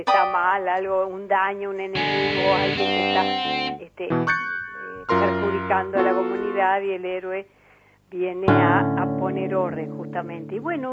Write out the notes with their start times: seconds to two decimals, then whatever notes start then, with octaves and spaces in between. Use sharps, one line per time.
0.07 D5 G5 B5 D#6
1.96 D3 G#3 B3 G#5
2.37 B4
2.77 G2 C4 F#5
3.44 D2
4.10 B2 E3
4.27 C#6 F#6 G6 A6 C#7
5.09 F#2 F4 A#4 C6 F6
5.95 B3 F4 F#4 A4
8.48 A2 D3 C#4